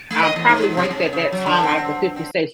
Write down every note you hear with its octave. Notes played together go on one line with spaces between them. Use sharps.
A3
D#5
E2
G#2
C3
C3
C#3
F#3
D3
C4
G2
C4